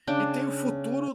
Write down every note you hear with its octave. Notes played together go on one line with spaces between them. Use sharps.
C#3 D4 G5